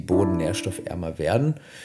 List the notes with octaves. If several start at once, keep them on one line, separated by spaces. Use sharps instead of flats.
D4 E4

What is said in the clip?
Boden nährstoffärmer werden.